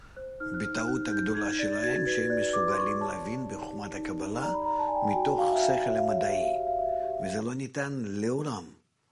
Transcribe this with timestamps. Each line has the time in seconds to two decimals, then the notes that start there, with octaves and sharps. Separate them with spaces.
0.16 C5 F#6
0.40 D#4 F6
0.54 F#6
0.64 D#4 F6
0.88 D#4 F#6
1.11 D#4 G6
1.35 D#4 G#6
1.59 D5 A6
1.73 A6
1.82 F#4 G#6
2.06 B4 G#6
2.30 D5 F#6
2.53 B4 D6
2.70 C6
2.77 D5 C#6
3.01 C#5 A5
3.25 G4
3.48 D#4
3.72 G4
3.96 D#4
4.20 G4
4.43 D5 A#5
4.54 B5
4.65 D5 A#5
4.79 A5
4.87 G#5
4.91 D5 G5
5.04 G#5
5.14 F#4 G5
5.38 F#4 F5
5.52 E5
5.62 F#4 F5
5.85 C#5 E5
5.97 F5
6.09 C#5 E5
6.21 F5
6.32 G4 E5
6.44 F5
6.55 G4 E5
6.67 F5
6.79 G4 E5
6.90 F5
7.02 G4 E5